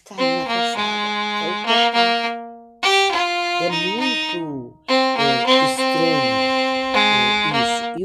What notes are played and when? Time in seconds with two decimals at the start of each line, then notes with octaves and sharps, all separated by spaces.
0.18 C4
0.47 A#3
0.76 G#3
1.65 A#3
1.94 A#3
2.82 G4
3.11 F4
3.71 D#4
3.99 D#4
4.88 C4
5.17 A#3
5.46 C4
5.77 C4
6.94 G#3
7.53 A#3